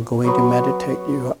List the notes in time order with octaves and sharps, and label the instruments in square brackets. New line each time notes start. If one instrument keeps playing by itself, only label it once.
[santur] F#3 B3 C#6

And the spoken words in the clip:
going to meditate, you are